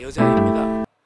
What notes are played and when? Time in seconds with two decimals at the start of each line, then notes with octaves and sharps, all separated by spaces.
0.18 B2 A3 E4 G4
0.37 G2